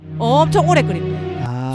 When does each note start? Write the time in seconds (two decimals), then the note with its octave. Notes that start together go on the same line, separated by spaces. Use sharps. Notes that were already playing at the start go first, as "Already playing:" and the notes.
Already playing: F#2 D#3
0.27 F#4
0.95 F4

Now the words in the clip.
엄청 오래 끓인대. 아.